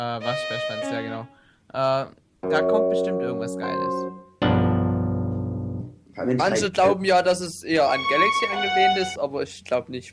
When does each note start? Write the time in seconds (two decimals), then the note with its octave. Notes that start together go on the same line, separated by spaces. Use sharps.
0.22 D#5
0.85 C#4
2.43 F#2
3.63 C5
4.42 B1 G2 F3 D4 F#5
7.91 C#6
8.56 F#5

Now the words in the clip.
äh, Waschbärschwanz, ja genau. Äh, da kommt bestimmt irgendwas Geiles. Ich Manche glauben ja, dass es eher an Galaxy angelehnt ist, aber ich glaube nicht,